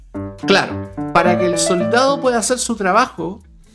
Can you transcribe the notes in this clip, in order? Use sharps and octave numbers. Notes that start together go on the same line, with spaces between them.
G2
D3
G2
D3
C#5
A2 D5
D5
E3 D5
E5
A2 D5
E3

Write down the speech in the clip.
claro, para que el soldado pueda hacer su trabajo